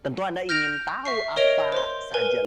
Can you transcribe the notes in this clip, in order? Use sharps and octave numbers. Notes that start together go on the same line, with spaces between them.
F6 G6 A#6 D7 F7
E5 C#6 C7
A#4 C#5 D#5 D7 F7 G7
C5 C6
A#4 B4 G#5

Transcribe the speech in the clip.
Tentu Anda ingin tahu apa saja